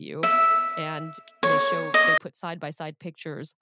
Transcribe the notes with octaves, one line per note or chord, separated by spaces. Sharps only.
E5
C#5
D#5